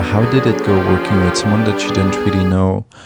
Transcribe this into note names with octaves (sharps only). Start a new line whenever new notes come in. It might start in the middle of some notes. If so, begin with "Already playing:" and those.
Already playing: D3 F#3 B3 D4
G#4
D3 F3 A#3 C#4 G4
G4
G3 B3 D4 G4
G#4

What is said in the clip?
how did it go working with someone that you didn't really know,